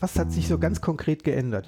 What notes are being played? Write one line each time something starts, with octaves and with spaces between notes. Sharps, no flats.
E2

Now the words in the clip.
Was hat sich so ganz konkret geändert?